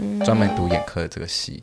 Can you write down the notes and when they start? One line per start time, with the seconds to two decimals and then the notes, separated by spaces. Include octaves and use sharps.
0.21 A#3 D5 G5
0.35 A3 A#3 D4
0.47 F#4 G#4 G5
0.71 D5 F5 G#5